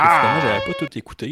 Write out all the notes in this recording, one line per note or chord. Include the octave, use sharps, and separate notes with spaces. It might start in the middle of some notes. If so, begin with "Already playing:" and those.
C#5 A5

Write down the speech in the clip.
Ah! finalement, j'avais pas tout écouté.